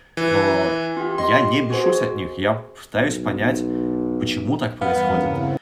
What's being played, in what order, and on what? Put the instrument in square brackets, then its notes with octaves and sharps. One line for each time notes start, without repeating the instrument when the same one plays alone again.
[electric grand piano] E3
[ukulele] F4 G4
[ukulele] G4 D#5 [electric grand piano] C6
[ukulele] F#4 G#4 C5
[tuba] B1
[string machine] E2 G2 A#4 [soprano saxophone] B3 [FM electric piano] F5
[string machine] C#3 C4 E4 [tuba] C#4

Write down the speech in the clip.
но я не бешусь от них, я пытаюсь понять, почему так происходит.